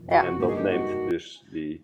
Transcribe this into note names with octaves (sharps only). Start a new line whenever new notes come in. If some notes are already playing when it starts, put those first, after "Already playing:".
Already playing: F#1 F2 C3
F#4
G2 D#3 G3 A#3 D#4 G4
G#4
G4
F#4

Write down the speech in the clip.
Ja. En dat neemt dus die.